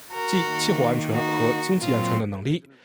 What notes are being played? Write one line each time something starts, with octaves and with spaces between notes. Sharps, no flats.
F#4 A#4
D#3 A#3
D#4 F#4
A#2 F#3 C4 F4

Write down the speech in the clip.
即气候安全和经济安全的能力。